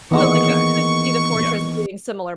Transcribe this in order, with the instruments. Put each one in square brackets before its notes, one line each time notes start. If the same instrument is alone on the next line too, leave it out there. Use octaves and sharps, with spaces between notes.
[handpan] D#3 A#3 G#4 [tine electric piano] E3 B3 D#5 [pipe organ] C#6